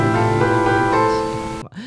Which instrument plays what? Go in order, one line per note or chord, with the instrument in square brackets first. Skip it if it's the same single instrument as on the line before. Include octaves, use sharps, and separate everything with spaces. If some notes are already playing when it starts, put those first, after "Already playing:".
Already playing: [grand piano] A2 E3 [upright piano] C4 D4 E4 F4 G4
[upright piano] F4 A4
G4 B4
G4 B4
A4 C5